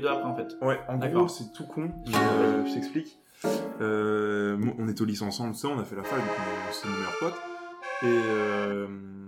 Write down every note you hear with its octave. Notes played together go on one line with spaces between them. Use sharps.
E4 F5
G#3 C#4 F#4
E3 G3 A3 A#3 C#4 D4
D#4 E4 G#4 C5 D#5
A4 D6 F6
F4
C5 C#5 G5